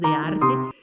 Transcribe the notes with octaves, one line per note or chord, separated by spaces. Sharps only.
D#3 A#5 D6
D#3
C3 C6 D#6